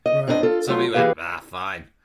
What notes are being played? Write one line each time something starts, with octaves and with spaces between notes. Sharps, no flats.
D#5
G2 C4 D4 A4 D#5
F4 A4
F#3 A3 F4
E3 A#3 G4 G#4 B4 F5